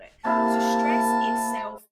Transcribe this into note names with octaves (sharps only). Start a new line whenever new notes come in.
C3 A#3 E4 F5 A5